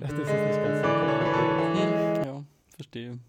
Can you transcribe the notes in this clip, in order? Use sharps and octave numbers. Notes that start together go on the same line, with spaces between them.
D3
G#3
D3
D3
E3 B4 D5
E3
A4 C#5
E3 B4
A4 C#5
E3
E3
G#3
G#3